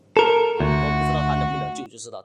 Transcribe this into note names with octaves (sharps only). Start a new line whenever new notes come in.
A4 A#4
D2 F#4